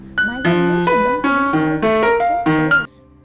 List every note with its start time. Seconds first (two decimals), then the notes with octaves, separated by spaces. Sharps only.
0.18 F#6
0.45 F3
0.87 B4
1.24 C#4
1.53 D#3
1.82 A3
2.03 A#4
2.20 F5
2.46 D#3
2.71 F6